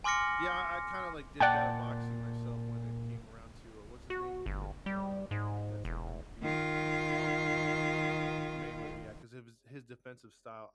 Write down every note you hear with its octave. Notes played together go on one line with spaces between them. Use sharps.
G#5 C6 D6 F6 A#6 C#7
A#2 D5 F#5 G5 A5
F#4
G1
G3
G#2
E1
D#3 F4